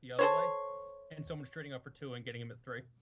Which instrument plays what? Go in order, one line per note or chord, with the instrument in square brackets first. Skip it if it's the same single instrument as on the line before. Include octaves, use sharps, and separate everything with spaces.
[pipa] A4 C5 C#5